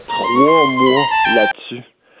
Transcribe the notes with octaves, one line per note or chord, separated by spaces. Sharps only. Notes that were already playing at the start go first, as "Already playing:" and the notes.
A#5
C6
C#6
C6
C6
B5
A#5
A5
G5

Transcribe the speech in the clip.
trois mois là-dessus.